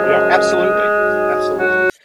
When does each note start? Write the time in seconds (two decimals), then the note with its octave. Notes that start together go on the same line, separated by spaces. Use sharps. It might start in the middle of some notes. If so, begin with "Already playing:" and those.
Already playing: F#2 C#3 F3 G#3 G#4
0.32 G#3 G#4
0.94 G#2 F#3
1.58 F#3 F#4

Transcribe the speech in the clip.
Yeah. Absolutely, absolutely.